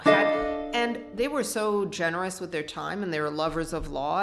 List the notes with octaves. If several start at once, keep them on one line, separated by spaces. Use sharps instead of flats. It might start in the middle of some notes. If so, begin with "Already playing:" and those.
D4 A4 D#5 F5